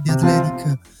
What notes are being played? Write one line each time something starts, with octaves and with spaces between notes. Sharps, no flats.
C3
F3 C4 F4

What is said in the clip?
The Athletic.